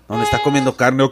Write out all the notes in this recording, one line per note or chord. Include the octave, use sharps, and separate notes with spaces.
G#4